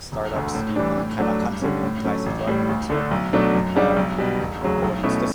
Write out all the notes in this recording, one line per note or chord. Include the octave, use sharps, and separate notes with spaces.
E1
D2 D3 A3
A2
E3 G3 D4
A2
F#3 A3 D4
G2
D3 G3 C#4
A2
F#3 A3 C#4
A1
A2 G3
D2
D3 A3 D4
B1
B2 F#3 A3 D4
F#2
C#3 G3 D4 G4
B1
B2 G3
E1
D2 C#3 F#3
B1
B2 A3 C#4 E4